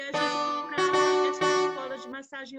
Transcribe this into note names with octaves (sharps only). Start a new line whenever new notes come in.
B3 D4
F#4
D4 F#4
D4 F#4